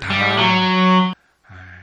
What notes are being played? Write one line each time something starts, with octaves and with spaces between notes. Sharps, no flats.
G3
F#3